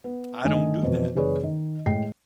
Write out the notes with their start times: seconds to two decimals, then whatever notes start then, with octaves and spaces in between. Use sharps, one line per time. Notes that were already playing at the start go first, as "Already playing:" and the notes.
0.04 B3
0.44 G1 D3 D#3 A3 D#5 G#5
0.83 F2 B2 E3
1.15 F#1 E3 G#4 B4 C#5 D5
1.43 D#3
1.86 A2 G#3 G5 C7